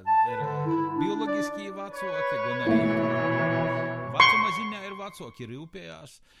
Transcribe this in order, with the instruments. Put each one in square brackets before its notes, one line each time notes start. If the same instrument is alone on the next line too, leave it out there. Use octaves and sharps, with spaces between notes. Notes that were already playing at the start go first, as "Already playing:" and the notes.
[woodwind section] A5
B4
D3
E4
D4
D5
[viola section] B4 [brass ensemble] C#5
[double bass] B2 [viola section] E3 [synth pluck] A3 A#3 E4
[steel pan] C6 C#6